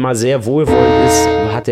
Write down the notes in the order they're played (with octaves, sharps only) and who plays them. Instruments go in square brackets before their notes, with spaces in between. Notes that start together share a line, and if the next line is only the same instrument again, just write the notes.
[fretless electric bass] E2 A#2 C4 [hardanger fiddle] D#4 [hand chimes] A4 [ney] F5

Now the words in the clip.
mal sehr wohlwollend ist, hatte